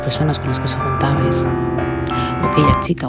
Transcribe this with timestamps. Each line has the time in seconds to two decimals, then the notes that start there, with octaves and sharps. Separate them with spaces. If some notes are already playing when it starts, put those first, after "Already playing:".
Already playing: C2
0.15 F1
0.47 C3
0.80 F1 D6
1.13 E3
1.45 B2
1.78 E2
2.11 B2 E6
2.43 G3 C6
2.54 D6
2.64 C6